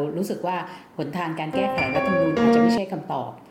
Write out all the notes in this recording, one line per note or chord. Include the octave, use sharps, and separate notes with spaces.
C4
D7
C#5
A#3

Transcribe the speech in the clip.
รู้สึกว่าหนทางการแก้ไขรัฐธรรมนูญอาจจะไม่ใช่คำตอบ